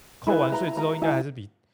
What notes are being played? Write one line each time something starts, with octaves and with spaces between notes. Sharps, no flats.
E4 G#4 B4 B5
A#5
A#5
E4 G#5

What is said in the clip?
扣完税之后应该还是比。